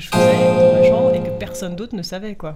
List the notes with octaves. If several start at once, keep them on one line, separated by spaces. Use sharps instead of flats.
A#1 G#2 F3 C5 G5 D#6